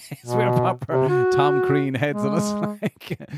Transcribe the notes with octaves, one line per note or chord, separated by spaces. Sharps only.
B2
C3
F#4
G#3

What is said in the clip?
so we were proper Tom Crean heads on us, like.